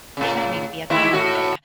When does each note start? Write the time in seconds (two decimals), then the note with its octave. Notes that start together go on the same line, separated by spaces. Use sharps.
0.17 A2 C#3
0.90 D#2 D#3 E4
1.13 A2 F#4